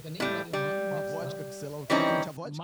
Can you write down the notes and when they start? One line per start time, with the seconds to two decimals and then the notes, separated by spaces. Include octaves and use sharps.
0.20 A2 G3
0.53 G3
1.90 E3 G3 C4 C#4 D#4